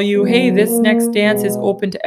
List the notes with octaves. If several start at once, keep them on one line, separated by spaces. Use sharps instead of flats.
D3 F#3 B3
A#3
B2 G#3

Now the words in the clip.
you, hey, this next dance is open to